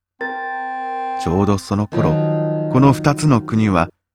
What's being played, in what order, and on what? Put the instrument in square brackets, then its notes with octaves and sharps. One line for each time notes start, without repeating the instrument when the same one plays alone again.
[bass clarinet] C4 [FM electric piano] A#4 [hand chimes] A6
[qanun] D#3 F3 F#3 D#4